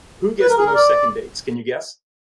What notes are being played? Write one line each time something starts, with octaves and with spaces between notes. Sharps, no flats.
B4
A#4
G#4
A#4
D5